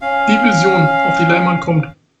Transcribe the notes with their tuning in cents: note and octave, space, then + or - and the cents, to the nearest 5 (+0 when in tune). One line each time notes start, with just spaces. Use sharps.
C#4 -10 F5 +0